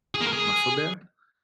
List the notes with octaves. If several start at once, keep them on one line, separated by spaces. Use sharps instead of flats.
G#4
A#3
A#4
G#4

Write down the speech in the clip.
na sobě.